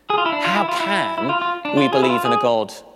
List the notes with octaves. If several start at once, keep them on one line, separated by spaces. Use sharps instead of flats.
G#4
F4
E4
D4
F4
E4
F4
E4
E4
F4
F4
D4
F4
G#4
E4
F4
G#4